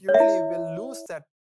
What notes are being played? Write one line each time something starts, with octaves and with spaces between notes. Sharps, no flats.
C#5
E5
E4